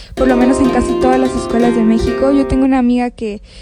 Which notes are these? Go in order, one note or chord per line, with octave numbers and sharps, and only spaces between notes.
C3 F4
D#4
C4
F3 A#3 D#4
F4
G4
C3 F4
G4
F4
G4
F3 A#3 F4
G4
C3 A#4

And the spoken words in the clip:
por lo menos en casi todas las escuelas de México. Yo tengo una amiga que,